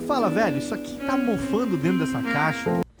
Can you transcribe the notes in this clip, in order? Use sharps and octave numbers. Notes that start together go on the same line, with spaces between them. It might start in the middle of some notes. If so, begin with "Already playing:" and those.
Already playing: E3 G#3 B3
D4
C#4
C4
C4
A#3
F3 A3 C4